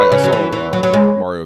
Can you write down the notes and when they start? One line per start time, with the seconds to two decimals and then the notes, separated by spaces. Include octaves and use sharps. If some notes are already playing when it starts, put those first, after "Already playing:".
Already playing: B4 C#5
0.12 C#3
0.24 F#3
0.33 E3
0.52 E3
0.73 F#3
0.83 F#3
0.93 G#3